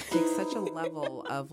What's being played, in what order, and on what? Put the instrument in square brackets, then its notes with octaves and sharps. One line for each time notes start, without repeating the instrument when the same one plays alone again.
[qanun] D#4 E4 B4 C5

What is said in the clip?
takes such a level of